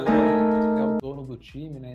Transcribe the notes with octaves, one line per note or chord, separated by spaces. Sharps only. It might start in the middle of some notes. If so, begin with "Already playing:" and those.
A3 D#4 A#4 G#5